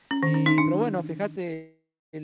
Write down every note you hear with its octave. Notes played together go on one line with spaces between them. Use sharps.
C#4
D#3
C#4
D#4
D4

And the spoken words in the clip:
y, pero bueno, fíjate,